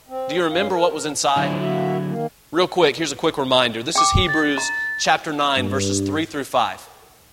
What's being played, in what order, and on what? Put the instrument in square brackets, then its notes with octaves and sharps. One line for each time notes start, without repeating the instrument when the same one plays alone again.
[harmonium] C4
G2 C#4 F5
A#4
[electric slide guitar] D3 F#3 E4 [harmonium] F3 D4 F#4
[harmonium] A#3 F#4 E5
D#3 A#3
[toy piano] G5 D6
[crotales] A6
[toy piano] A#5
[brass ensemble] G2